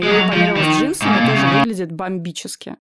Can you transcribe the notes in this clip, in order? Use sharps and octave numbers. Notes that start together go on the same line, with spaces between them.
G#3
F#3
F3
D#3
G#2
A#2
C3
C#3
C#3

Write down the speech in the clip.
Я ее померила с джинсами, тоже выглядит бомбически.